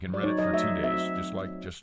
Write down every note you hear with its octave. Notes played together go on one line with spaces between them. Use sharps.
F#3
D5
D#4 C#5
F#3 D#5
A3 E5
F#3
C4 E5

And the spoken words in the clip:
can rent it for two days, just like just